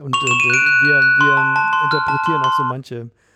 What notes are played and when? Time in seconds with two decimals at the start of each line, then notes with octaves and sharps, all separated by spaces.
0.13 C#6 F7
0.27 C#6 E7
0.40 D#7
0.50 F#6 D7
0.66 F#6
0.85 F#6
1.02 F#6
1.21 C6
1.37 A5
1.56 A5
1.73 C6
1.91 F6
2.08 A5
2.26 C6
2.44 C6